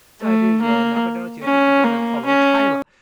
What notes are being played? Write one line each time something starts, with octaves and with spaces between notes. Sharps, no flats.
A3
A#3
C#4
A#3
C#4